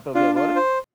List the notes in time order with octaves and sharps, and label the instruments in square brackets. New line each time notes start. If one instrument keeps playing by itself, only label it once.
[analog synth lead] D4 [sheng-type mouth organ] F4
[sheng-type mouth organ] F4
C5